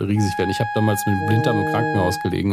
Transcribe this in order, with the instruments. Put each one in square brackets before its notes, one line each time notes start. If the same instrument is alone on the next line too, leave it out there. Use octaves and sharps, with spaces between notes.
[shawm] G#5
[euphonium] D#3